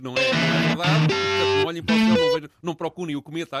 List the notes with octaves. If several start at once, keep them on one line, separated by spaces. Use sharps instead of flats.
C4
D#2 E3
D3 D#3
G4 A5
A3
B4